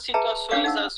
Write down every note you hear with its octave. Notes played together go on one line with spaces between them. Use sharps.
G#4 B4 E5 G5 A5 A#5
C#4 D4 G4 C#5 F5 D6
D#4 F#5 E6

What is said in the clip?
situações, às